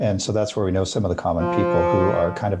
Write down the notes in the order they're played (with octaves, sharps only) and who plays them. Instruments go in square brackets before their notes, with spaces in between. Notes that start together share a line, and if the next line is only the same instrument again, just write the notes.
[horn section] F3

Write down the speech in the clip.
And so that's where we know some of the common people who are kind of